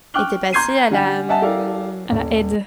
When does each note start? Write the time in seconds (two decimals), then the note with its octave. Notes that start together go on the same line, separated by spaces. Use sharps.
0.14 G5 C#6 D6 F6 F#6 G7
0.52 A#5 C6 G6 G#6 C7 D#7
0.90 D3 G3 F#5 G#5
1.29 D#5 E5 F#5 G#5 A5
1.42 E4 G4 A4 A#4 D5 F5
2.11 D#1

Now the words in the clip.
et tu es passé à la. hum, à la aide.